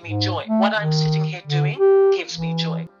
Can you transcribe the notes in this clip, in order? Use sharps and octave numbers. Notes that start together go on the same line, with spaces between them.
G#2
A3
D#3
D3
G4
E3